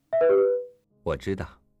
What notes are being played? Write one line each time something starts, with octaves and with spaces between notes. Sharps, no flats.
E5
B4
G4
B4